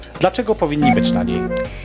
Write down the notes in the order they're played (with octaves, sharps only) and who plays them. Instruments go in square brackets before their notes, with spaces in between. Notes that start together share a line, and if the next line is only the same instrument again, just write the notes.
[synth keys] F3 A#3 [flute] F#5
[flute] C5
F#4
C5